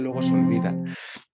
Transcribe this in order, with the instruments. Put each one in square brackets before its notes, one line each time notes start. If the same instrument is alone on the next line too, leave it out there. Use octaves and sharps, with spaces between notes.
[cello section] C3 F3 C4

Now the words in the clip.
luego se olvidan,